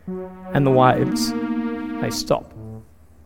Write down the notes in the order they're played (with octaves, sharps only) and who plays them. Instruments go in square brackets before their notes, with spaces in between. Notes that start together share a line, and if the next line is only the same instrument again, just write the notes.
[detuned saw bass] F#3
[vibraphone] A3 B3 D#4
[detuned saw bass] A#3
A2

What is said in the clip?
and the waves, they stop.